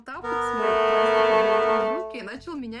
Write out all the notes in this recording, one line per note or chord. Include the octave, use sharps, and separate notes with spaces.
B3 A#4
A3